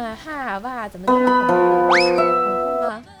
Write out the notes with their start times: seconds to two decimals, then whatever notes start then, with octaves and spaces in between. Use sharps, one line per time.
1.07 B3
1.27 B5
1.49 F3
2.18 E5